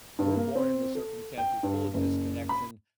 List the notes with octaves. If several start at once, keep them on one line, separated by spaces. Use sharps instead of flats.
G2
A#3
C4
A4
G5
G2
F#1
B5